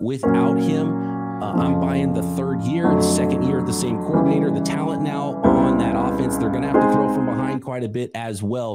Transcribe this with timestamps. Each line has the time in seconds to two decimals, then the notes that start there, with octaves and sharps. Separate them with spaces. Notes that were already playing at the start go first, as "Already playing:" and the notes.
0.23 A#2 F#3 A#3 C#4
1.53 F2 C#3 F3
2.84 F2 D3 F#3 A3
4.14 C#3 E3 G3
5.44 C#2 B2 G3 C4 E4
6.74 G#3 C4 D#4 G#4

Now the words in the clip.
without him. Uh, I'm buying the third year, the second year, at the same coordinator, the talent now on that offense. They're going to have to throw from behind quite a bit as well.